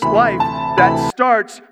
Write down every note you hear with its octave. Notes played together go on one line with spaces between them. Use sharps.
D2 C3 E3 B5
A5
D2 C3 E3 B5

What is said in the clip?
life that starts